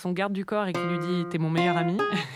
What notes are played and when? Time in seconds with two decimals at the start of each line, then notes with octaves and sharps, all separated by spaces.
0.74 F3
1.57 F4
1.99 G#4